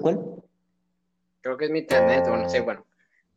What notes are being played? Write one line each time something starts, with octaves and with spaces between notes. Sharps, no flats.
F2